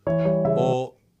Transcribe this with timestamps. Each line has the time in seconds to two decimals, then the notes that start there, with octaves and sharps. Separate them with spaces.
0.07 E3 C#5
0.25 G3 C#5
0.45 C#3 E5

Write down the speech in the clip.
o